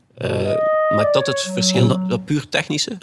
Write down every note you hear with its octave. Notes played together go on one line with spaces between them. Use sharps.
B2
D#5
D5
C#5
F#3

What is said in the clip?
Eh, maakt dat het verschil, dat puur technische?